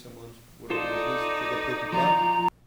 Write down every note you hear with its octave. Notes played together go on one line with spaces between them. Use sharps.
D#4 F4 A4 C5 D5
F3 F4 A#5